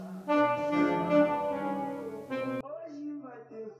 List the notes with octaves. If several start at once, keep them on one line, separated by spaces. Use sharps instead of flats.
D4
F#2 C#3 F3 G#3 D4
D4
G2 D#3 G3 C#4
B2 C4